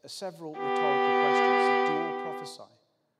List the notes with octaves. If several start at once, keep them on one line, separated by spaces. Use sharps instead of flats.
B3 G4